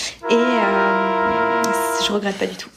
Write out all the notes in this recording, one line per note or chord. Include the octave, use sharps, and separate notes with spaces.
E4 F4 A#4